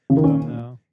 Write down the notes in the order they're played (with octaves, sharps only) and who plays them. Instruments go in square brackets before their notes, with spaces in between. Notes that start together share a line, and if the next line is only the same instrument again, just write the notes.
[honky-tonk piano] C#3
D#3
C#4